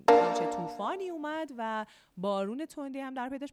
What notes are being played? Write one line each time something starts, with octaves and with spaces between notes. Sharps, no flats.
A#3 D4